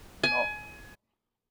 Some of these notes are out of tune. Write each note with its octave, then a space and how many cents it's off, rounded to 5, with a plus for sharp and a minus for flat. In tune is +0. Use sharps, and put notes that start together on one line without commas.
G#5 +25